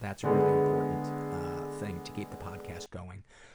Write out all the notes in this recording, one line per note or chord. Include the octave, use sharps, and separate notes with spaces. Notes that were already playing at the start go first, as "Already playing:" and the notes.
D3 G#3 B3